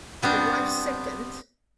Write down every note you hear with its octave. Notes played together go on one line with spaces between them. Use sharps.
G3 B3 C4 D4